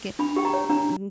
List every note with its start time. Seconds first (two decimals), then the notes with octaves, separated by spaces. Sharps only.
0.19 D4 B5
0.36 G4 G5
0.45 A#5
0.53 C#5
0.70 D4 A#5